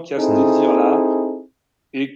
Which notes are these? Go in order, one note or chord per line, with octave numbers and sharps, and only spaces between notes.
C4 D#4 E4 G#4 A4